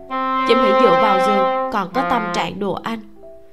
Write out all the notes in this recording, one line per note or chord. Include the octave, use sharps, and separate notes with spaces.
C4
F3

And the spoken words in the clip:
Chim hỉ dựa vào giường, còn có tâm trạng đùa anh.